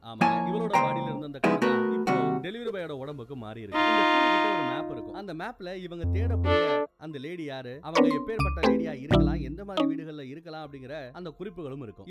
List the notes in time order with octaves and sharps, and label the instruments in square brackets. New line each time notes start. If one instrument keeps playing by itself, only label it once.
[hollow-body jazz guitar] F3 A#3 E4 C#5 G#5 A5
C#2 A#2 D#3 C5 G5 A#5
F3 G3 G#3 B3 D#4 E4
A3 B3 F#4 A#4 B4
D#2 C3 G3 F#4
[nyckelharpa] D#4 F4
[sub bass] F2
[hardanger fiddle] D4 A4
[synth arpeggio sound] B3 C4 D4 A#4 B4 C#5
C6
C#2 D6 D#7
A3 C4 G4 G#4 B4
A#1 D3 F#3 D4 E4
C#4 D#4